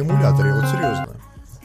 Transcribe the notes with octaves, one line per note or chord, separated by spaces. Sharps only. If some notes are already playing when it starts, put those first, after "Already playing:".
C#3
F#6
C4
F5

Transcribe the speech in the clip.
эмуляторе, вот серьезно.